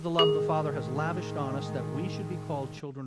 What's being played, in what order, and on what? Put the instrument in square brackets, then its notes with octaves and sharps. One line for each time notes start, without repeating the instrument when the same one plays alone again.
[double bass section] A2 D#3 G#3 [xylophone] G#4